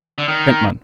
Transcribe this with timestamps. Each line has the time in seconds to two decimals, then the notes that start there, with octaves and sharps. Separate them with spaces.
0.18 D3
0.28 D#3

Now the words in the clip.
Kennt man.